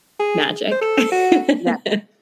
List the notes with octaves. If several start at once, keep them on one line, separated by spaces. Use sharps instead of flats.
G#4
C5
A4
F#4